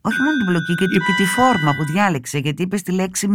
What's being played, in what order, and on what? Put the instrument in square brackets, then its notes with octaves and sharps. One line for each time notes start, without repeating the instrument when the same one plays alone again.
[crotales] F#6 G6
[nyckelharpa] B5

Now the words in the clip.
Όχι μόνο την πλοκή και, τη- και τη φόρμα που διάλεξε, γιατί είπε τη λέξη